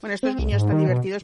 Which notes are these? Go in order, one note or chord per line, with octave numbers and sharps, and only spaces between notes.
C4
C2
G#2
D#3
B2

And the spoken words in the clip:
Bueno, estos guiños tan divertidos,